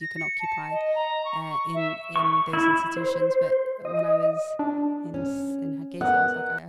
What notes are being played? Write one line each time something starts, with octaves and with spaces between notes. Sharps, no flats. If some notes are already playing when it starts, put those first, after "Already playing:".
A#6
C#7
A5
D#5
A#5
C#6
C#6
E5
C#6
E4
C5
D#5
D4
C#4
B3 A#4 F#5